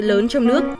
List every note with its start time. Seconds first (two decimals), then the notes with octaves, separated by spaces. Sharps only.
0.05 A#3
0.44 B3
0.55 C#4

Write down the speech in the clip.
lớn trong nước,